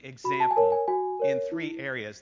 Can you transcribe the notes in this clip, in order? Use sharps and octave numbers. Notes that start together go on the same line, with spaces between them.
F#4 B5
A5
G#5
A#4 C#5 A5
G#5
F#4 G#5
A#4 C#5
E4